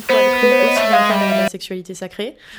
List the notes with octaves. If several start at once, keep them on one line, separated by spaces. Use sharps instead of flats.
B3 C5
B4
C5
C#5
D#5
A3 E5
G#3 F5
G3 E5
D#5
E5